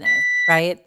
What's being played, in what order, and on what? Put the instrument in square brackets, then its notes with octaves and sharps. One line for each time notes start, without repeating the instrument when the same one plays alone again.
[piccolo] B6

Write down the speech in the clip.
there, right?